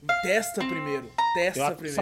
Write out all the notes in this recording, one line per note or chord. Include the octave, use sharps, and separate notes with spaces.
F5
C4
A#5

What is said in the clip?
testa primeiro. Testa Eu primeiro.